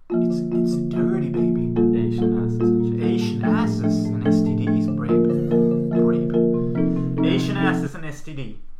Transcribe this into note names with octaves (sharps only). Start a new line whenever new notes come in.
F3 A#3 F4
D3
F3 A#3 F4
D3
F3 A#3 F4
D3
F3 A#3 F4
A#2
G3 A#3 F4 A4
A#2
G3 A#3 F4 A4
A#2
G3 A#3 F4 A4
A#2
G3 A#3 F4 A4
A2
F3 A3 D4 A4
A2
F3 A3 D4 A4
A2
F3 A3 D4 A4
A2
F3 A3 D4 A4
D3
F3 A#3 F4 A#4
D3
F3 A#3 F4 A#4
D3
F3 A#3 F4 A#4
D3
F3 A#3 F4 A#4
C3
F3 C4 D#4 A4
C3
F3 C4 D#4 A4
C3
F3 C4 D#4 A4